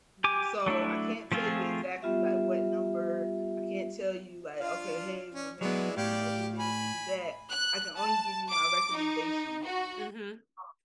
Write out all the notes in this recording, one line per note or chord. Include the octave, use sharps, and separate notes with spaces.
G4 G#5 D6
F#3 A3 D4 E4
F3 A3 C4 F4 G#4
G3 B3 F4 G4 E5
D4 F4 F5
C#4 D5
F#3 G#3 B3 E4 D5
A2 G4 D5 F5
G#5 B5
F#6
A5
D6
D#4
F#4